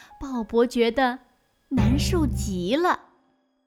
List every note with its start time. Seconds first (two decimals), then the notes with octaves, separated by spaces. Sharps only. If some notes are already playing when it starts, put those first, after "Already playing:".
1.78 F1 C#2 B2 G3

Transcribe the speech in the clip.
鲍勃觉得难受极了。